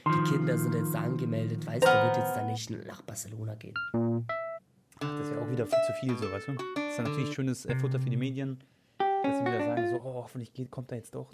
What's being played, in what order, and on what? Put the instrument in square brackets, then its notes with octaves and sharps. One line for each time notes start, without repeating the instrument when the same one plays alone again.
[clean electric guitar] D#3 F3 [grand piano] C6
[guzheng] B3 A#5 [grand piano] C5 F6
[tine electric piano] F6
A#2
E5
[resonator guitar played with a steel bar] D3
E5
B2
A4
F#4
D4
D3
[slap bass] C3
[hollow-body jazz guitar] G4
C#4
F#4
D4
F4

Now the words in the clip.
Die Kinder sind jetzt da angemeldet, weiß, der wird jetzt da nicht nach Barcelona gehen. Ach, das ist ja auch wieder viel zu viel, so, weißt du? Das ist ja natürlich schönes äh, Futter für die Medien, dass sie wieder sagen, so, oh, hoffentlich geht, kommt er jetzt doch.